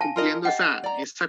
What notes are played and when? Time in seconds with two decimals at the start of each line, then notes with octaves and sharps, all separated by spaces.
0.01 F5 G#5 A5
0.16 F4 A#4 D#5
0.45 G4 D#5 F#5
0.84 D5 A#5